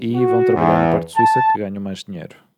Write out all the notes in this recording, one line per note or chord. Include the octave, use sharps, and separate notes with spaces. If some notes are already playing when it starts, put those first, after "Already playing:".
F#4
E2
A5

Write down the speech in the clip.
e vão trabalhar na parte suíça que ganham mais dinheiro.